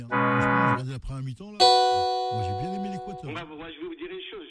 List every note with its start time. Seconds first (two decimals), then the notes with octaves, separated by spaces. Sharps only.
0.11 B2 G#3 C#4 B4
1.60 F#4 B4